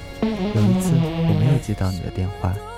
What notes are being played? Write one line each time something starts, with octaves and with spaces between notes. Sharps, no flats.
A3
G#3
F#3
G#3
G#3
F#3
F#3
E3
D#3
E3
D#3